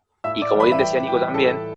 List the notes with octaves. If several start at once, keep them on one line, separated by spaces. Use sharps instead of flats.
A2 E5 E6
D5 D6
E3 G3
B4 B5
E5
A2 G5
E3 G3 G5
A2 A4 A5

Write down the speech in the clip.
Y como bien decía Nico también,